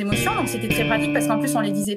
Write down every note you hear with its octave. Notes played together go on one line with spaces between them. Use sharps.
A#2
D3